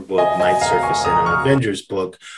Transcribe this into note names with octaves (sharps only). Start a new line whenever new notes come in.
D#5 G#5
D#5 G#5
F5 A#5
G#5 C#6
A#5 D#6
C#6 F6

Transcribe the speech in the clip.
book, might surface in an Avengers book.